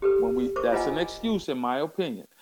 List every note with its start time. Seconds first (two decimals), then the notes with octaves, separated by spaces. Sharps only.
0.02 G4 A4 B4
0.56 A#4 C5 C#6 D6
0.72 E4 F4 B4 D#5 F#5 G#5